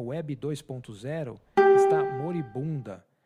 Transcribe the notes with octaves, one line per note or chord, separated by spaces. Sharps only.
G4